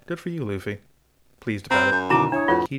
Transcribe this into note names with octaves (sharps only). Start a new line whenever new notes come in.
C4 A#5 B5 F#6 G6
F#2
B2 D3 D#3 E4 A5 A#5 D6
D4 E4 C#5 D#6
F2 A2 F4 F#4 B4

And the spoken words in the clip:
good for you, Luffy. Pleased about it. He